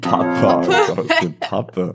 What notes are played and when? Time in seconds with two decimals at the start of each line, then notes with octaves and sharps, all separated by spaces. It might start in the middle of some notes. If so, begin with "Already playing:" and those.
0.05 F2 D#6
0.21 F4 C#5
0.71 A#4 F5 E6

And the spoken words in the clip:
Papa, Alter, eine Pappe.